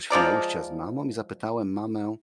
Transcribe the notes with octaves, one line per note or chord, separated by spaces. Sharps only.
F3 G#3 D5 A#5